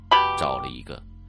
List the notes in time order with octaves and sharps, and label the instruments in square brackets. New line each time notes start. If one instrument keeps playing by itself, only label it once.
[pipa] B2 G4 B5